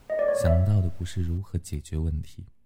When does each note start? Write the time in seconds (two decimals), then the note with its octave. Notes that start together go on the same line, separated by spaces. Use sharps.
0.10 D#5
0.19 D5
0.28 C#5
0.38 D5
0.47 E5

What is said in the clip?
想到的不是如何解决问题，